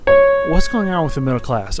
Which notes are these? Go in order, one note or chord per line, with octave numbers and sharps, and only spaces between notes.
C#5